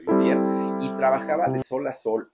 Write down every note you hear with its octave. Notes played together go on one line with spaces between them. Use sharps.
G3 C4 E4 A4
C3